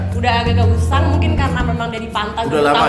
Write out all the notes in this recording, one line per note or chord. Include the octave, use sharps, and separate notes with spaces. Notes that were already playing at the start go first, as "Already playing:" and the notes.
Already playing: F#2
F#2
E2
F2
F2
E2
E2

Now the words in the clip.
Udah agak-agak usang mungkin karena memang dari pantai Udah lama ya?